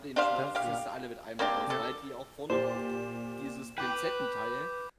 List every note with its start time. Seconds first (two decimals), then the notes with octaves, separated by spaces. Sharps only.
0.16 D4 G4 C5 F5
0.55 G4 F5
1.39 A#3 C4 D4 G4
1.70 A4
2.50 A#2 G4 C5 D5 E7
3.78 B4 G5 D6 G6